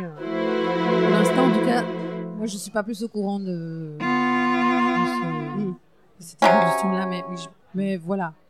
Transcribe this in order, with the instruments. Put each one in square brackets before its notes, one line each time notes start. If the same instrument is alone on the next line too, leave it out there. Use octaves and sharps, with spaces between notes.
[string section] F3 A3 E4 F#4 B4 C5
[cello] B3 F4
[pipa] C3 F#3 C#4